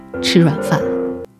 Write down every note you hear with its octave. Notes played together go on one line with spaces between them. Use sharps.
F2 B4
D3 G3 A#3
C5
C#5
C5
F2 A#4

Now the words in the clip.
吃软饭。